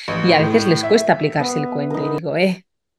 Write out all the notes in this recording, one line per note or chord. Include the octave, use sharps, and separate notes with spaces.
A1
A2
E5
B3
D#4 A#4